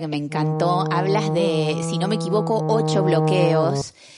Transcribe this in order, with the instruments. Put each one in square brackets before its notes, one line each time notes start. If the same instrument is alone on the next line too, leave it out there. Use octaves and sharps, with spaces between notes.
[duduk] D#3
G3
E3
D#3
E3
D#3
C#3